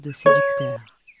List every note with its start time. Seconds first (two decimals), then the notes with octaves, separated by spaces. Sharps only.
0.26 C#5